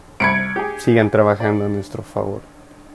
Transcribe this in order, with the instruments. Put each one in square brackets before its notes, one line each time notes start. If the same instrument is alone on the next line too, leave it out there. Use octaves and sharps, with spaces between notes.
[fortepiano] C2 B5 [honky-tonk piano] G#6 C#7 D7
[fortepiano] G4 G#4
D5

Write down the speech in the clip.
sigan trabajando a nuestro favor.